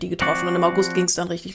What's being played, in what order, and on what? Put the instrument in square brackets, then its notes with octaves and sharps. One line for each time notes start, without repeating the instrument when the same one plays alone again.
[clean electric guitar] F3 C4 F#4 D5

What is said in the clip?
die getroffen und im August ging es dann richtig